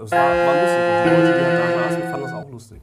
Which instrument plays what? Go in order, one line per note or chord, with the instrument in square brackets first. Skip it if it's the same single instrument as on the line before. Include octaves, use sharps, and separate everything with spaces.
[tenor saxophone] F3 [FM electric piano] F5 G#5
[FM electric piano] E3 F#5 F#6